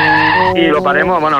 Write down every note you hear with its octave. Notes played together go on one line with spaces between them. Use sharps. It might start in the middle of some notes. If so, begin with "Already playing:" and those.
Already playing: D#3
F#3
F#3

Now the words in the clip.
Y lo paremos, bueno,